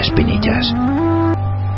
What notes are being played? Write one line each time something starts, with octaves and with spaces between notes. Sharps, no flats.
E4
A#3
G#3
A3
B3
A#3
B3
C#4
E4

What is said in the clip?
espinillas.